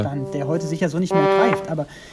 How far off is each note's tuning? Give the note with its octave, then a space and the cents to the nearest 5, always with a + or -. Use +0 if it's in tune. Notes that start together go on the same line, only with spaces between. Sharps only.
G3 -10
G3 -15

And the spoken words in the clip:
stand, der heute sicher so nicht mehr greift, aber